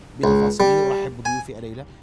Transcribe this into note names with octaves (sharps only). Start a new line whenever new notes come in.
C#2
G3
G#5